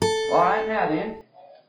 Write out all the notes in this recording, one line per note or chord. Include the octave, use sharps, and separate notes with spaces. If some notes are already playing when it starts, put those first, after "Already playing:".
A4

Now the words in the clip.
All right, now then,